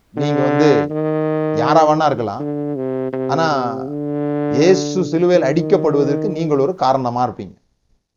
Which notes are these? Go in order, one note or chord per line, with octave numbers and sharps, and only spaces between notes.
D3
D#3
D3
C3
C3
C3
D3
D#3